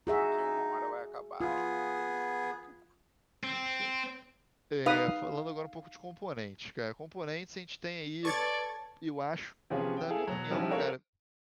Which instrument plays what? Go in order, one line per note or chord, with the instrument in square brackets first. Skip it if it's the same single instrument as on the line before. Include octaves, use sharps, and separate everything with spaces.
[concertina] D#4 [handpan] F#4 G#4 E5
[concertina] B3 G#4 [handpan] F4
[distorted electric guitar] C4
[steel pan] D#4 B4 D#6 [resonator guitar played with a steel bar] F5
[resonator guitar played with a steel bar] A4 C#5 [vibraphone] B4 [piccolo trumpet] D5 [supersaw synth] C#6 G#6 A6
[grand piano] C3 F3 B3 C#4 F4 G#4
G5
E4 G#4 A4 F5 G#5
B2 F#3
F3 G3 C#4 D#4 E4
F#4 A4 A#4 C#5 F5 C#6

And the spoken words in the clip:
porque uma hora vai acabar e demora para reprintar. É isso aí. É, falando agora um pouco de componentes, cara. Componentes a gente tem aí, eu acho, na minha opinião, cara,